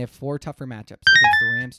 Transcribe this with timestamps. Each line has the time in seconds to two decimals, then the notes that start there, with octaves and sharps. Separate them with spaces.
1.07 G6
1.16 A#6
1.24 G#5
1.33 A6